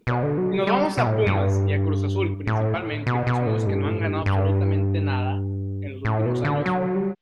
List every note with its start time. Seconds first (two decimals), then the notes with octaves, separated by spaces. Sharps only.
0.07 B2
0.23 D3
0.38 F#3
0.52 G3
0.67 G3
0.97 B2
1.06 A2
1.26 G2
2.47 A2
3.07 B2
3.27 B2
3.47 A2
3.67 G2
3.87 A2
4.05 G2
4.26 G2
6.05 A2
6.26 B2
6.45 D3
6.66 F#3
6.95 G3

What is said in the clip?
si nos vamos a Pumas y a Cruz Azul principalmente, que son los que no han ganado absolutamente nada en los últimos años,